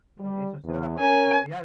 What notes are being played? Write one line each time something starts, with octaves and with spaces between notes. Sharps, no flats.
G3
E2
C#4 A#4 G#5